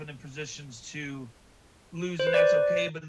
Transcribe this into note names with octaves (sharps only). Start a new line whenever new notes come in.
C5
B4
D5